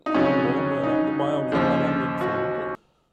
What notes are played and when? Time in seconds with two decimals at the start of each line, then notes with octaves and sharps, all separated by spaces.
0.06 D#4
0.14 F2 C#3 F#3 C#4
0.83 D#4
1.52 D#2 C#3 F3
2.21 F#4